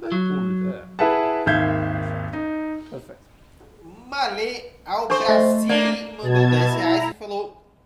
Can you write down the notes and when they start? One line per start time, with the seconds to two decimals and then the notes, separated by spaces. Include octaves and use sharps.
0.12 F#3
0.99 E4 G#4 B4 E5 F#5 A5
1.46 G#1 D#2 E5 F5 G6 G#6
2.33 D#4
5.10 C4 D4 A4 C5 C#6
5.29 A3 D#5 E5
5.69 A#3 D4 D5
6.22 B2 A5 G#6
6.69 E4 A#5